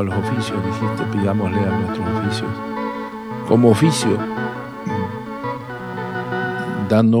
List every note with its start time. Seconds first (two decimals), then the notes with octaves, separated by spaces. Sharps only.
0.11 A2 F#4
0.23 A4
0.28 C#4
0.36 F#4
0.47 A2 E4
0.64 C#4 A4
0.81 A2 B4
0.99 A2 F#5
1.17 A2 A5
1.34 A3
1.53 A2 A5
1.70 A3 F#4
1.88 A3 E4
2.06 A2 E4
2.16 E4
2.24 A2 F#4
2.42 C#4
2.59 A3
2.76 C#4 B4
2.95 A3
3.12 A3
3.31 B2
3.48 C#4
3.66 A3
3.83 B2 A4
4.02 A3 F#4
4.19 A3 E4
4.37 B2 F#4
4.55 C#4
4.73 A3
4.90 B2 A4
5.09 A3
5.26 C#4
5.43 B2 B4
5.61 B2
5.70 F#4
5.80 F#3
5.97 B2 A4
6.15 B2 F#4
6.32 F#3 F#4
6.51 B2
6.67 F#3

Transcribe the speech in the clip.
a los oficios, dijiste, pidámosle a nuestros oficios. Como oficio, dando